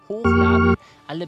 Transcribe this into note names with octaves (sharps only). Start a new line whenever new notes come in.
F2 A#3 G4 C#6 F6